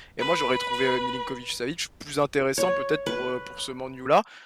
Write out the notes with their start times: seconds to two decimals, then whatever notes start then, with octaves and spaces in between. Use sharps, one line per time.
0.19 B4
2.58 C#5
3.06 B4